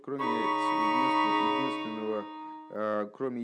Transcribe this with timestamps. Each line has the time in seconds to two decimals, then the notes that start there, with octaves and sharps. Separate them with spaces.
0.19 C#3 D#4 B5 C#6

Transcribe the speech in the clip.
кроме единственного, единственного кроме